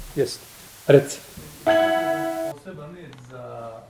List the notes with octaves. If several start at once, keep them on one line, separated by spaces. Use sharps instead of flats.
E4 F#5 G#6 F#7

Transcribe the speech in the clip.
Jesi. Reci. Potreban poseban je za